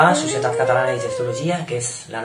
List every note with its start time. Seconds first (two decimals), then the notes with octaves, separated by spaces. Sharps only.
0.09 D4
0.20 D#4
0.31 G#4
0.42 A4
0.53 A#4
0.65 C5
0.75 C#5
0.87 C#5
0.97 C#5
1.08 C5
1.18 B4
1.28 C5